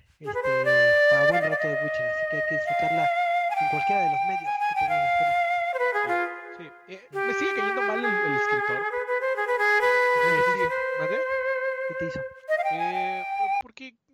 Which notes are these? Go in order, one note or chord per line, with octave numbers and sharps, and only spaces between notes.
G#4
B4
C5
D5
F5
D#5
D5
D#5
F5
G#5
G5
G#5
G#5
G5
F5
C5
B4
G#4
F4
G4
G#4
B4
B4
C5
G#4
B4
G#4
B4
B4
C5
D#5
F5
G5
G#5
G5